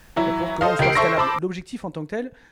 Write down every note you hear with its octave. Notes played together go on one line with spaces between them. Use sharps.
E3 F#3 E4
A4 C5 D#5 F5
C#2 G4 A#4 C7 D7
A4 C5 E5 C#6 E6 A#6
C5 A5 B5 D6